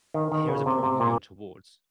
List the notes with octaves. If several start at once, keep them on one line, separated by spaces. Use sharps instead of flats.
D#3
D#3
C#3
C3
C3
A#2